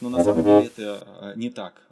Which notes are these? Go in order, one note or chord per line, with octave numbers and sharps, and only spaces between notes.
F2
G#2
E2
G#2